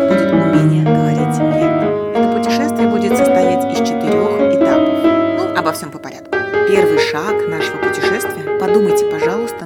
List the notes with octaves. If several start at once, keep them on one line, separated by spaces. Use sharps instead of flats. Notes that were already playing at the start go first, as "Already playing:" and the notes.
Already playing: C#4 E4
G3
E3
D#3
A#3
B3
D#4
D#4
E4
G#3
A#3
A#3
A#3
B3
C#4
B3
B3
A#3
G#3
C#4
E4
D#4
E4
G4
G#4
G#4
A#4
G#4
G4
G4
G4
G4
G#4
G#4
G#4
A#4